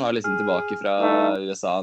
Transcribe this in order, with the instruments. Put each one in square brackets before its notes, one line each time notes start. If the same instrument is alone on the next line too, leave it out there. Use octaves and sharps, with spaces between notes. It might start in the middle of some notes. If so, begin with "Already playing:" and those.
[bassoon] G#4 [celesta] F6
[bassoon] E3 [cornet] A3 [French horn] D#4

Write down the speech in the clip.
Var liksom tilbake fra USA,